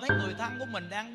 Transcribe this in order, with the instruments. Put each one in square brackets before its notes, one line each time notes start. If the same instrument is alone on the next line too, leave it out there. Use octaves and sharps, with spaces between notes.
[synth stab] G#2 [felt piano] G6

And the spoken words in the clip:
thấy người thân của mình đang